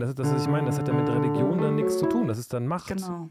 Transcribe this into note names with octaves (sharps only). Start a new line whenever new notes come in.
D3
D3
D3
D3
D3
G3
A3
F#3
E4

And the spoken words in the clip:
Das ist das, was ich meine. Das hat ja mit Religion dann nichts zu tun. Das ist dann Macht genau.